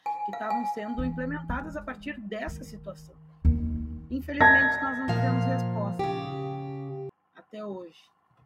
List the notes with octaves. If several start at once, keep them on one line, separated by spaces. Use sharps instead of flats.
G#5
F5
G#5
E3
G#3
D#3
D#2
A5 G#6 A#6
A#2 F3 F5
C#3 G4